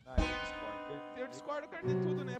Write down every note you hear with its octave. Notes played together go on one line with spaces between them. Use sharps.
B3 C4 D4 D#4
C3 F#3 F#4